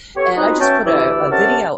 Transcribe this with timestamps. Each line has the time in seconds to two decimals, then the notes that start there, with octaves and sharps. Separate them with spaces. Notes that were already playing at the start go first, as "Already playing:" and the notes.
0.16 B3 G4 A4 C#5
0.37 C4 D#4 F4 F#4 G#4 B4
0.60 B3 C#4 F#4 E5 G5 A5
0.86 D2 E3 E4 G4 D5 E6
1.31 C3 C#4 A#4 F#5 A5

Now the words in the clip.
And I just put a, a video